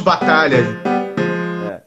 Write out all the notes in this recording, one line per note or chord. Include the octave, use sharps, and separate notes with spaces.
G3 B3
F3 G#3
G3 B3
F3 G#3